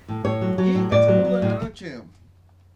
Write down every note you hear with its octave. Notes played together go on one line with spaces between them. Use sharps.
A2
A2 C#5
F#3
F#3
A2
A2 D5
F#3
F#3
A2